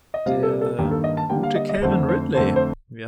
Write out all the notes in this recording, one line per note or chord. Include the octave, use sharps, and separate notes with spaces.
D#5
C3 G3 C4 F5
A4
A4
G2 D#3 A#3 G4
A4
D#5
A5
D3 G3 A#3 G5
F5
D#5
D#5
F2 D3 A3 C4 C5
C5
F2 D3 A3 C4 C5
C5